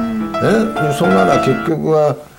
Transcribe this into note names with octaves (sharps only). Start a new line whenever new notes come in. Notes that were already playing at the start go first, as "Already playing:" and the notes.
Already playing: A2 E5
E3
E5
D4
A3 F5
A2 F5
E5
F5
E3 E5